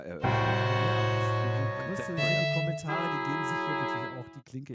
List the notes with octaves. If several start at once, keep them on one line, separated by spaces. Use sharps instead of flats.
C2 A2 F#4 C5 C#5 D#5 G5 A5
D3 E5
F#3 E4 G#4